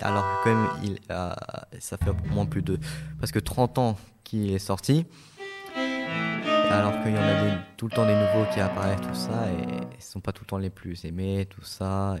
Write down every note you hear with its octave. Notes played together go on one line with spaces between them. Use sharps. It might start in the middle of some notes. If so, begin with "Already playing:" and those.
G4 B4 E5
E2 G#2
C2 D#3 G3
G4
C4 E4
A2 E3
A3 D4 D#4
A2
D#3 C#4
B1 D#5